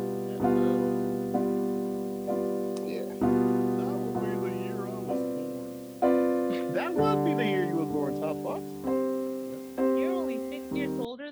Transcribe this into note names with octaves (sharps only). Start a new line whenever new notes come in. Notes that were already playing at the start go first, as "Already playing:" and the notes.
Already playing: B2 G3 B3 F4
B2 G3 B3 F4
G3 B3 F4 B4 D5
G3 B3 F4 B4 D5
B2 G3 B3 F4
B2 G3 B3 F4
C4 F4 B4 D5
C4 F4 B4 D5
D3 G3 D4
D3 G3 D4
C4 G4 C5
C4 G4 C5
D#3 G3 C4 D#4